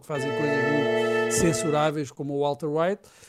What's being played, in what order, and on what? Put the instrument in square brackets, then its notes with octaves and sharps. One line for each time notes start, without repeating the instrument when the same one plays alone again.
[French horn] A#2 [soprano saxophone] A4 [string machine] E5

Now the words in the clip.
que fazem coisas muito censuráveis, como o Walter White,